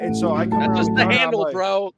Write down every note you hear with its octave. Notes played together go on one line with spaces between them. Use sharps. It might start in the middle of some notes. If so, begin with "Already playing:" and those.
Already playing: A3 F#5
A1
F#3
A2
A3 A5
A1
F#3
A2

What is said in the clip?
And so I come Not around just the the handle, like, bro.